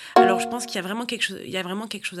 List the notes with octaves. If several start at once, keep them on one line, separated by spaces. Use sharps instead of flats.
A#3 F#4